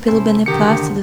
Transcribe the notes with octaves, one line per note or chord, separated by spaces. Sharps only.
C#4 E4 A4 C5
D3 D#3 G4 C#7